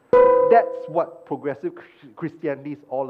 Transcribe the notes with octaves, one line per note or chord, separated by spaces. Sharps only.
B4 C5